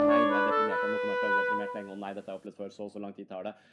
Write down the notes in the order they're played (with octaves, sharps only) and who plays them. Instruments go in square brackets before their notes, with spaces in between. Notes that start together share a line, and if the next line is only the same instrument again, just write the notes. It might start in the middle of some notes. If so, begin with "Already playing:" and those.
Already playing: [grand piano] D4
[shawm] C#5
B4
A4
B4